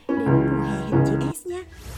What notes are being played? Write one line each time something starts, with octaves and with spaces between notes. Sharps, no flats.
C#4
C#2 C#3 E3
C#2 C#3 E3 C#4